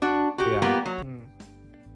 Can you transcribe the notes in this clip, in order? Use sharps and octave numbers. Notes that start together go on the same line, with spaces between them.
D4 F#4
F#4 G4
G3 A#3 B3 F4 G4
F#3